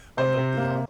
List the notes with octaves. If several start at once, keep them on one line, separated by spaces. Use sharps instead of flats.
C3 C5
C3
A#3